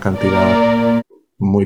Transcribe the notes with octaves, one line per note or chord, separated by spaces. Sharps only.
A#2 A#3 A#4 D5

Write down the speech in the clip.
cantidad muy